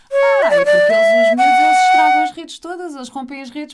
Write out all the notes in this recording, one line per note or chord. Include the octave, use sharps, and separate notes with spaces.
C#5
E5
D5
C#5
D5
E5
F#5